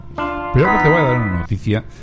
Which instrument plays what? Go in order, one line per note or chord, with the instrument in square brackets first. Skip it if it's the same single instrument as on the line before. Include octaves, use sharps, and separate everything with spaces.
[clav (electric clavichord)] D4 [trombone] F4 [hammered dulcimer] F5
[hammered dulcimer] B3 E4 C6 [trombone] D#4 [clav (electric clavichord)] B4 [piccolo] B6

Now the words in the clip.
Pero ahora te voy a dar una noticia